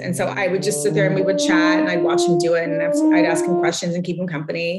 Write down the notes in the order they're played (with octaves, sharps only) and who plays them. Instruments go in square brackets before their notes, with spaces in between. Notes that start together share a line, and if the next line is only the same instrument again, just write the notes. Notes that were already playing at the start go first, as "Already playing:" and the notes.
Already playing: [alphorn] C3
D3
D#3
D4
D#4
F4
D4
D#4
F4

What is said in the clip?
And so I would just sit there and we would chat, and I'd watch him do it, and I'd ask him questions and keep him company.